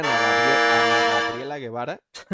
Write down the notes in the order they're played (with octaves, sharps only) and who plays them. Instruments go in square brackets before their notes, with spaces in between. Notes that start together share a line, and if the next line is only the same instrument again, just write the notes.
[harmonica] E3 A#3 D5